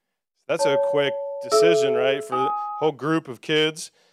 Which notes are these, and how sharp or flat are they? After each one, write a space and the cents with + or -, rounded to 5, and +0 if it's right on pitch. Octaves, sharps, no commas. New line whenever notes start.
C#5 +20 A5 +0
A4 -35 E5 +20 E6 +0
G#5 +0 D#6 +15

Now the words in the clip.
That's a quick decision, right, for a whole group of kids